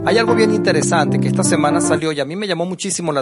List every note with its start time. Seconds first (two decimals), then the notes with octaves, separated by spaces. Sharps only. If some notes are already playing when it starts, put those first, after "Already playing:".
Already playing: A2 F3 E4 G4
0.08 F4 A4
0.27 A2 F3 D4 F4
0.67 C3 G3
1.06 C3 G3
1.45 A2 F3 D4
1.58 E4
1.70 D4 F4
1.84 A2 F3 F4 A4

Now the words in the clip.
Hay algo bien interesante que esta semana salió y a mí me llamó muchísimo la